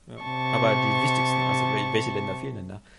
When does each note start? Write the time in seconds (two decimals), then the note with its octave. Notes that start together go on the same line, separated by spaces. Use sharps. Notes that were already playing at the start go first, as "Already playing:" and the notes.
0.21 C3 A5 C#6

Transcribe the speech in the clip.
Ja. Aber die wichtigsten, also wel- welche Länder fehlen denn da?